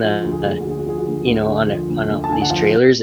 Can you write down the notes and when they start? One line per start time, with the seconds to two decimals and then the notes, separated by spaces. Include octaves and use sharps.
0.04 F3 F#4
0.13 G#4
0.23 D2 F#4
0.32 G#4
0.42 D2 F#4
0.51 G#4
0.60 F#4
0.66 D3 G#4
0.79 F#4
0.86 F3 G#4
0.98 F#4
1.07 D2
1.27 D2 F#4
1.47 D3
1.68 F3
1.89 D2
2.09 D2
2.24 A5
2.30 D3 G#5
2.42 F#5
2.50 F3 F5